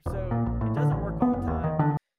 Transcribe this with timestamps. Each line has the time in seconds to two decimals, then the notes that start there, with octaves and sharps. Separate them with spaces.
0.06 D#1
0.31 A#2
0.46 A#1
0.61 A2
0.77 D3
0.91 A1
1.22 B3
1.33 F#1
1.47 D#2
1.64 D#3
1.79 D3